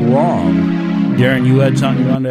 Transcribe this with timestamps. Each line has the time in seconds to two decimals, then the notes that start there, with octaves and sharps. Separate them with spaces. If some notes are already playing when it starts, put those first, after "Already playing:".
Already playing: D3 F#3 A#3
0.29 F3 G#3 C#4 E4
1.00 C3 D#3 G3
1.72 C#3 F3 G#3 B3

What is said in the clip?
wrong. Darren, you had something you wanted